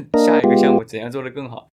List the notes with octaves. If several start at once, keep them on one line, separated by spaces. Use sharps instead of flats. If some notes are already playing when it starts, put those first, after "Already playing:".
A#3 D4 A#4 D#5
G#3 B3 F4 G4